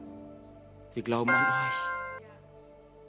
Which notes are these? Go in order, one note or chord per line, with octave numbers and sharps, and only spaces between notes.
C5 F5 G5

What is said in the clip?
Wir glauben an euch.